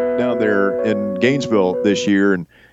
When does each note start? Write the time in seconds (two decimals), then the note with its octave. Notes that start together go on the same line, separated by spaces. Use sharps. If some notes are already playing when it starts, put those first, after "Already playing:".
Already playing: B3 F#4 B4 E5
0.32 B3 F#4
0.79 C#5
1.26 B3 F#4
1.73 B4